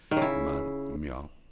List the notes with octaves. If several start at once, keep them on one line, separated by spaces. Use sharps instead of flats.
D#3
C#3
E4